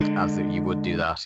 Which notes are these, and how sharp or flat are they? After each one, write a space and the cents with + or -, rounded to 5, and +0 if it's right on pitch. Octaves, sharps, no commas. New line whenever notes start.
D3 +0 G#3 +0 D4 +35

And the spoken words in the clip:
absolutely. You would do that.